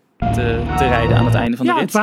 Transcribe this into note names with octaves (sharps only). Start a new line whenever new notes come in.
D1 A1 A#3 F5
E2 E3 F#5 A#5 C#6 E6
A1 A#2